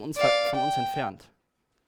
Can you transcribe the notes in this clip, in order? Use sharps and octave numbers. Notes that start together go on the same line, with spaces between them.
D5 F5
G5